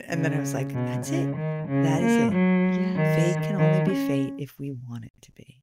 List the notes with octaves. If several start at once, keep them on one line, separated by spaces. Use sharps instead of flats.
C#3
B2
C#3
D#3
C#3
A#3
F#3
D#3
D#3
C#4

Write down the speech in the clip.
And then I was like, that's it. That is it. Yes. Fate can only be fate if we want it to be.